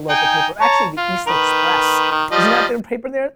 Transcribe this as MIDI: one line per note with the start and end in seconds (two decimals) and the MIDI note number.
0.09 0.46 63
0.09 0.46 79
0.09 0.46 80
0.61 0.85 73
0.61 0.85 81
0.61 0.85 82
0.97 1.21 65
1.27 2.11 51
1.27 2.11 71
2.11 2.24 51
2.32 2.65 53
2.32 2.65 55
2.32 2.65 75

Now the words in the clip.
local paper, actually the East Express, isn't that their paper there?